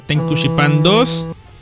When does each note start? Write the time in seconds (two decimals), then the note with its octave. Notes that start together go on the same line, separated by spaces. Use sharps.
0.15 E3